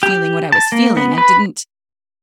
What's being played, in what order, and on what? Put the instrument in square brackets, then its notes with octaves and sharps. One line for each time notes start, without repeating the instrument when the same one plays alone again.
[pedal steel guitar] G4
A5
A#3
B3
B4